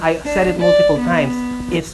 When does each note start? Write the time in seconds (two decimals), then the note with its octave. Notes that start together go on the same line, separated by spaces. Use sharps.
0.25 D4
0.59 D5
0.99 B3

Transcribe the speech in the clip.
I said it multiple times. It's